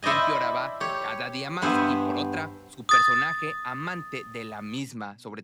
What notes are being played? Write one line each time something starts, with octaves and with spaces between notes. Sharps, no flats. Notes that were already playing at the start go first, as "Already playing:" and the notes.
E4 C5 D5 D#5 G#5
G4 C#5
G2 B3 C5 E5 G#5
D#6 A6